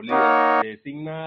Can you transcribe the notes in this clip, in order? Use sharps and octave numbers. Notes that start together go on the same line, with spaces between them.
A#3 D#4 A#4 C#5 F#5